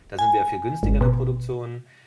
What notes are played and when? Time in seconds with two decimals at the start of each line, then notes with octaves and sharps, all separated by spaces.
0.19 G#5
0.83 G#1
1.01 B2